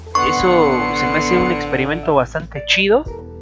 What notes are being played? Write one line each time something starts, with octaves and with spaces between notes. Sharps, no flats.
D3 B3 F#5 C6 C#6 C#7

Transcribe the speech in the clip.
eso se me hace un experimento bastante chido.